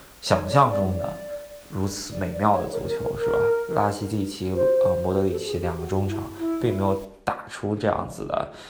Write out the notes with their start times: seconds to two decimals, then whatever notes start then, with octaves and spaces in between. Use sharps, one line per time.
0.29 C#5
0.50 D5
0.70 D5
0.91 D5
2.12 D5
2.33 D5
2.52 C#5
2.73 A#4
2.88 A#4
3.04 A#4
3.18 A#4
4.55 C5
5.16 B4
5.31 A4
5.46 G#4
5.61 G4
5.77 F#4
6.08 E4
6.38 E4